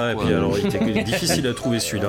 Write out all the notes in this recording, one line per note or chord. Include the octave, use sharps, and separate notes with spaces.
E2 A4
G#4
C#5
E2
E5